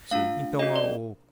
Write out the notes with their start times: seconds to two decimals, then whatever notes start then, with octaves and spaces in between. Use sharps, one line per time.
0.11 A3 D4 F4 F5
0.59 C#4 F#4 A4 D#5
0.76 D5